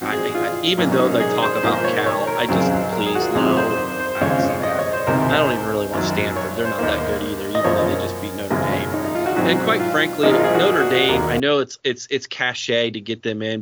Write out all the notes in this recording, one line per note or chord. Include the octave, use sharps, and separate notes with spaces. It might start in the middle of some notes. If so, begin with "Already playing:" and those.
Already playing: G#2 F3 C4 F#4
G#4
F4
G#2 F#3 A#3
C#4
D#4
G#4
C5
G#2 F3 A#3 C5
C#5
C#5
A#4
C#2 C#3 F#3 C4
A#4
G#4
F#4
F4
F2 C3 D#3 F#3 G#4
C5
C5
C5
F2 C#3 G#3 C#5
D#5
C#5
C5
C#2 C3 D#3 A#4
C5
G#1 F#2 D#3 F#3
C#5
C5
D#2 D#3 A#3
D#5
F#2 F3 A#3 C#5
G#1 F#2 C#3 G#3 D#5
C#5
D#4
D#4
F4
F#4
G#2 F#3 C4 F#4
F4
G#1 G#2 D#3 G#3 D#4
F4
G#4
F#4
G#4
F#4
F#4
D#2 D#3 A#3 A#4